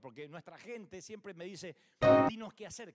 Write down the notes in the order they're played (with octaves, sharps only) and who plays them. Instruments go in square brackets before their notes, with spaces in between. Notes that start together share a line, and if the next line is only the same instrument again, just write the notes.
[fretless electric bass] C#3 [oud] C4 D#4 F#4 [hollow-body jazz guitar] D#5